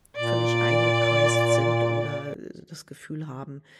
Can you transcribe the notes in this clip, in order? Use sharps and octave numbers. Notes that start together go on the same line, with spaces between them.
A#2 D5